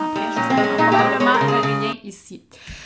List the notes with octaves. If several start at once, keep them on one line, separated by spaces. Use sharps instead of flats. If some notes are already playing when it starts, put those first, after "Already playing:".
Already playing: D#4
G3
A#2 C#4
C4
G#3
C#4
A#2 D#4
G4
G#3
G#3 C#5
A#4
C#3
G#4
C#3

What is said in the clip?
Après, je vous apprends probablement rien ici.